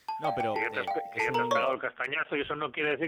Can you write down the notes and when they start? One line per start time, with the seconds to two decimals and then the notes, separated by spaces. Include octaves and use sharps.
0.08 A5
0.24 D5 F5 G5
0.40 G5
0.56 A4 A5
0.87 D5 F5 G5
1.19 A4 A5
1.34 A#4 A#5
1.51 C#5 D5 F5 C#6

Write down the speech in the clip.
No, pero que ya te has, eh, pegado el castañazo y eso no quiere decir